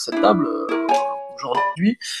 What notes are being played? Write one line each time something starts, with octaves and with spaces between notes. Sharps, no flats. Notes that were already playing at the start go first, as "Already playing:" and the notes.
D4 E4
E4 A#4
C#5 G#5
D5 B5